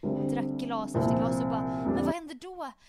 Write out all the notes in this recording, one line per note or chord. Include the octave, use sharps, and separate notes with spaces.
D2 D3 G3 C4
C2 A#2 F3 C4
F2 D3 G3 D4